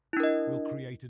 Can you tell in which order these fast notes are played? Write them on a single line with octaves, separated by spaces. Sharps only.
E4 D4 A#4 D#5